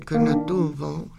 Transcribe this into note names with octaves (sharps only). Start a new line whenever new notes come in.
A#3
D#3
D4